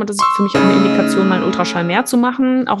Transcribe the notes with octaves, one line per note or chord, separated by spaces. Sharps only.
C6 C#6 E6
C#3 A3 D#4 E4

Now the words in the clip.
Und das ist für mich auch eine Indikation, mal einen Ultraschall mehr zu machen, auch